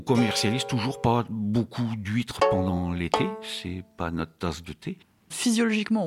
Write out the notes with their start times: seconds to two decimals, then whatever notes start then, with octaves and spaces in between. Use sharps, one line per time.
0.15 G#4 A#4 B4 C#5 F5 G5
2.41 F#3 A4 C#5
3.14 A3